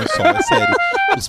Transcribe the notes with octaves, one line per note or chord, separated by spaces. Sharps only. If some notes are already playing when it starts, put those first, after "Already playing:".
D#5
F5
G5
A#5
F5
F5
G5